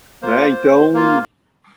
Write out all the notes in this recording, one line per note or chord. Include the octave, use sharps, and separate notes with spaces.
A#3 F4 C5
A#3 F4